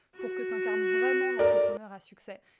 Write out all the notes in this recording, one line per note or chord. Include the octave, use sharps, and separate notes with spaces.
F#4
A#4 D5